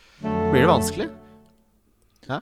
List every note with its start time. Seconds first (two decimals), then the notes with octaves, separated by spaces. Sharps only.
0.20 F2 D3 F#3 A3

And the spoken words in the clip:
blir det vanskelig.